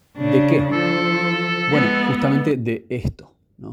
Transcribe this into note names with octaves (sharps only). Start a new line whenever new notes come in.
C#3 D4
F3 A4
G#3 B3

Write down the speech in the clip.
¿de qué? Bueno, justamente de esto.